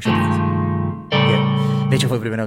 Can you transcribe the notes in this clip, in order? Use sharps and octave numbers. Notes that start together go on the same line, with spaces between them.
G2 C3 D#3 F3 G#3 A3
A2 C#3 G3 A4 A#4 D5